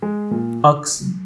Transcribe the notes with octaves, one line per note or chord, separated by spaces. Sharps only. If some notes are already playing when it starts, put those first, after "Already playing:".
G#3
A#2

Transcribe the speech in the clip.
अक्स